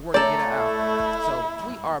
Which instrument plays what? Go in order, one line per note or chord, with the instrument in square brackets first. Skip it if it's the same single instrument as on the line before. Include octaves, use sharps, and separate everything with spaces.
[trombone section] A3 [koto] A4 D5 [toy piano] C#5 [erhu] A#5
[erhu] E4